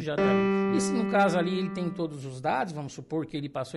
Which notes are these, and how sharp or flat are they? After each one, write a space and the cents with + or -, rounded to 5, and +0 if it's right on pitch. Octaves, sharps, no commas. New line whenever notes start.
G3 -5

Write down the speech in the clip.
já está ali. E se no caso ali ele tem todos os dados, vamos supor que ele passou